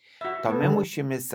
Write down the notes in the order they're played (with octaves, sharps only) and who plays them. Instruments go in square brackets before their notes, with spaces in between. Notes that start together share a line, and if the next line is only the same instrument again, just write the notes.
[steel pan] F#4 E5
B3 A4
[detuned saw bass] D3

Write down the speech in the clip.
to my musimy